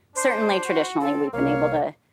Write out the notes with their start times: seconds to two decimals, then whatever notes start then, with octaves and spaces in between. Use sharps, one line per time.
0.16 D4 C5
0.65 F#4
1.01 C4 A4
1.33 C2 A#3 C#5 F5